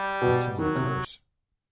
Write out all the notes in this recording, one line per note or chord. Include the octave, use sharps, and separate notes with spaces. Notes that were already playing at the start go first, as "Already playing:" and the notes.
Already playing: G3
B2
D#3 F#3
C3